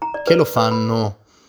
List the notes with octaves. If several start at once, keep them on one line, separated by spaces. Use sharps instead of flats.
A#5
D5
B4
B4
B5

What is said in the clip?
che lo fanno